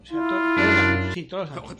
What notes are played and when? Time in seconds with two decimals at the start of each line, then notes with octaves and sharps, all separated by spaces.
0.12 E4 F4
0.57 F#2 D4